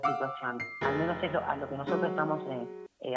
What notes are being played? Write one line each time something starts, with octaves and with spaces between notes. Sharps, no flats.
F5 F#5 D6 E6
C7
F1 G#4 A6
F#3 G#3